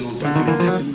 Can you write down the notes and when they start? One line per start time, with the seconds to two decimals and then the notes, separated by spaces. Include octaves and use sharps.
0.24 D3
0.36 D#3
0.48 E3 A#3
0.60 F3
0.67 F#3